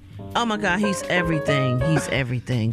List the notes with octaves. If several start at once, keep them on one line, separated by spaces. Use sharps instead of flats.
G2
D#3 G#3
G2 C5
C#5
D#3 G#3 C5
C#5
G#2 D#5
F3 G#3 C#5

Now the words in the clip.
Oh my God, he's everything. He's everything.